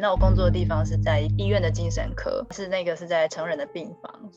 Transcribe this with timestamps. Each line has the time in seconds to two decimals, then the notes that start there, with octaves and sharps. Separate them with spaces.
0.16 G1 G#2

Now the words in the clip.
那我工作的地方是在医院的精神科，是那个是在成人的病房。